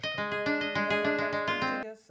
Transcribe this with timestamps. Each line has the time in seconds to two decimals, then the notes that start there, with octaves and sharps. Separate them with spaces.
0.03 D#5
0.18 G#3
0.32 G#4
0.46 D4
0.61 D#5
0.75 G#3
0.90 G#4
1.05 D4
1.18 G#3
1.33 G#3
1.47 F4
1.62 C4